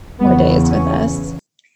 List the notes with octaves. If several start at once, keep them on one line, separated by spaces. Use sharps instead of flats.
E2 C#3 B3
C#4